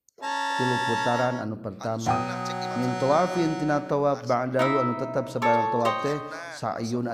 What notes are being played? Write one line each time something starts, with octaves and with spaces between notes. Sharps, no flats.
C#4 A5 A#5
B2 F#3 G5 D#6
D#4 E4 E5
A4 C#5 D6
C5 C#5 D#5 G5